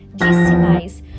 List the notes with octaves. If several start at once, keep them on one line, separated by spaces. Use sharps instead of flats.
F3 A#6
E2